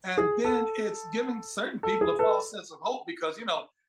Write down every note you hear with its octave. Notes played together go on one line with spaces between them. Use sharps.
G#4
A4
A4
G#4
A4 B4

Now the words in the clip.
And then it's giving certain people a false sense of hope because, you know,